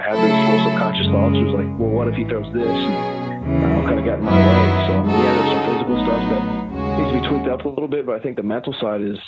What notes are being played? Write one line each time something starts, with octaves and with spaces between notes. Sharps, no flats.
C#3 F#3 A3 E4 A4
F#2 C#3 G#3
A1 G#2 E3
B2 F#3 C#4 G#4
D#2 C#3 E3
F#2 D#3 F#3 B3 E4
C#3 G#3 D#4 F#4 A4
A1 A2 F#3 B3 D#4
D#2 C#3 G#3 C#4 F#4